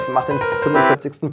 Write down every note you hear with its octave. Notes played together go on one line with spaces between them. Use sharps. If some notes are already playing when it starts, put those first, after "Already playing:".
Already playing: C5
B4
A#4
A#4
C5
C4 E4 G4 B4